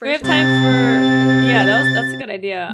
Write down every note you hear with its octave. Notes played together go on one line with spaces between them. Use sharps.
C3 C4 A6